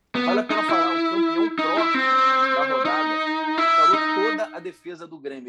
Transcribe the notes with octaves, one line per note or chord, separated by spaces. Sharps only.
B3
D#4
E4
D#4
E4
C4
D#4
E4
D#4